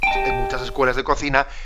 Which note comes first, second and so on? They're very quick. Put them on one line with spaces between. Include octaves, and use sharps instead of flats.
G5 A5 D#5 G4